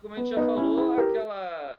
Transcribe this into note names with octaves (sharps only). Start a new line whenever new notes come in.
B3
B3 D#4
C#4 E4
E4 G#4
G4 A#4